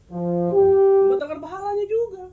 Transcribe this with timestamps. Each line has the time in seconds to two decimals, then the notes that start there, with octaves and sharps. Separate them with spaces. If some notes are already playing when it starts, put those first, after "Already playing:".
0.11 F3
0.52 G4